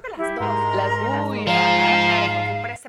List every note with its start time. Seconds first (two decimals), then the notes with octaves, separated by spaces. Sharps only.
0.18 E4 G4 E5
0.40 G#2 G#3 A#4 A#5 C6
1.47 F3 F5 G#5 A#5